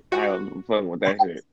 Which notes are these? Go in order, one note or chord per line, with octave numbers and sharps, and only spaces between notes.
F#4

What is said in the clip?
I was fucking with that shit.